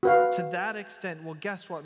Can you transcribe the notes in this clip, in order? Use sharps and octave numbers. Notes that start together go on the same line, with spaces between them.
F#4 B4 F5